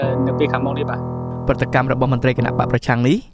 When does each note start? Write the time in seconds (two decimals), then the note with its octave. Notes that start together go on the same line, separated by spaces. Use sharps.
0.02 E1
2.38 E1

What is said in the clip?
នៅពេលខាងមុខនេះបាទប្រតិកម្មរបស់មន្ត្រីគណៈបកប្រឆាំងនេះ